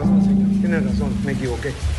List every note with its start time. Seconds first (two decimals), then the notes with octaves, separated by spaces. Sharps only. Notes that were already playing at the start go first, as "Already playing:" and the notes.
0.02 A1 A2 G3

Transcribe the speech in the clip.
razón, señor. Tiene razón, me equivoqué.